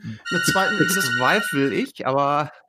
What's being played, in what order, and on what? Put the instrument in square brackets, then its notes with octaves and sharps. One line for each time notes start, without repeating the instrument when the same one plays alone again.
[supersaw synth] F6 F#6 A#6